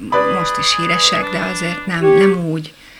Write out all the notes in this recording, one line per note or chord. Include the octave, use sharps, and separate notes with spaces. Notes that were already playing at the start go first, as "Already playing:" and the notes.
G#4 B4 D5 B5
D4
G4 C#5